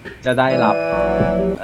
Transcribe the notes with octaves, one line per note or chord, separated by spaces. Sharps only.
E3 D5 D#7
A#1 F#3
G4